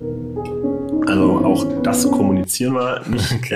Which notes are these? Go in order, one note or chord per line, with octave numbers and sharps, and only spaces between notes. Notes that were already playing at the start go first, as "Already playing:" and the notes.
Already playing: E1 E2 D#3 A#4
G#4
C#4
D#4
G#1 G#2 E3 C#4
C#4
B3
C#4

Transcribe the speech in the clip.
Also auch das kommunizieren wir nicht, okay.